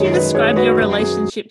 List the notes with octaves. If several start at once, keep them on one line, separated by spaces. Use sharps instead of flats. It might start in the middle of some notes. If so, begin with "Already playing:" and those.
Already playing: F#2 D#3 G#3 G#4 C#5
B4 D#5
G#4 C#5
F#4 B4
F#2 F#3
G#4